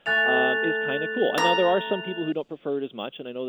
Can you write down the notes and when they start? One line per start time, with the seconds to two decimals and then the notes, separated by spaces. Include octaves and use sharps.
0.06 A3 G#5 C#6 F#6 A6 F7
1.38 A#5 F7